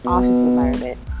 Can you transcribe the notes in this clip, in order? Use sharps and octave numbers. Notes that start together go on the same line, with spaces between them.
B2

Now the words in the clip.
office environment.